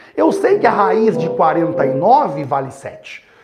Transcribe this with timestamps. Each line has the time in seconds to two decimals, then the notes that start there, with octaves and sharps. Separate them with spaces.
0.19 G4
0.49 C#3 F3 A3 G#4
0.79 A4
1.10 C3 E3 G3 A#3 B4
1.41 C5
1.71 C3 F3 A#3 C5
2.02 C#5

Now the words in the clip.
eu sei que a raiz de 49 vale 7.